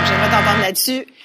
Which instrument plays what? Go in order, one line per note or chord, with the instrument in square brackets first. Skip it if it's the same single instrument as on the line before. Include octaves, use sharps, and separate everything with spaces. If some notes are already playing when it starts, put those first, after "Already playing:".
Already playing: [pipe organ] F#2 C#3 F3 A#3 D#5 F5